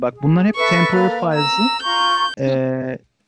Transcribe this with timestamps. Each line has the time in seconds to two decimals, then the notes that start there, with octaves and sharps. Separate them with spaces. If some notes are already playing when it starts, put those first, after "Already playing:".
0.13 G#4
0.56 A4 B4 E5 C#6
0.94 A#3 F5
1.34 A#5 E6
1.83 F4 A#5 C#6 G6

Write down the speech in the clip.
Bak bunlar hep temporary files'ı ee,